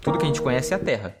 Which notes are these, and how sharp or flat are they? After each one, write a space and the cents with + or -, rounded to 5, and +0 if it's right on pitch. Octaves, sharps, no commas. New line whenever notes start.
D#3 +30 A#3 +0 A#5 +5